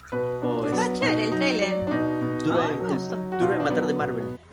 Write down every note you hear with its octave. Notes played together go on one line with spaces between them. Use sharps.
B2 B4
B2 D4
D4
F#3 B3
B2 D#4
F#3 D#4
F#3 D5
D4
B2 D#4
B2
B2
F#3
F#3
F#4
B2 F4
D#4
D4
F#3 B3
B2